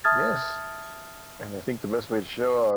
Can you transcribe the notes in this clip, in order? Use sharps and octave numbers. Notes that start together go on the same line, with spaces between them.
E5 A5 D#6 F6 G#6 A6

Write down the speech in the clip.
Yes. And I think the best way to show our